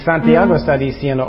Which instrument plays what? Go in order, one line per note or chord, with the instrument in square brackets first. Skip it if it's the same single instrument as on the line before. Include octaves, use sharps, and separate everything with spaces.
[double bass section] D#2 A#3